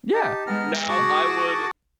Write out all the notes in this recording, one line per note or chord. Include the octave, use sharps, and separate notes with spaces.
D#4 G4 A5
G#3 B3 A#5 F6
F#4 G#4 A5 D6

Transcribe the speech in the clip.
Yeah. Now, I would,